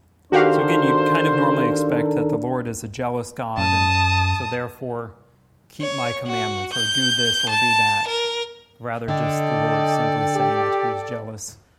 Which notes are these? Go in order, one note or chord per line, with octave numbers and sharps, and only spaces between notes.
D#3 D4 F#4 G4 A4 A#4 C5 F5
F#2 A5 D#6
C#5
F#4
G6
A5
A#4
D3 A4 D5 D#5 G5
G4